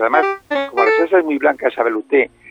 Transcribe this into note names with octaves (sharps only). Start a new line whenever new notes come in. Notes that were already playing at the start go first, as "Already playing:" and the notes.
F#4
G4
D4
C#4
G4
A4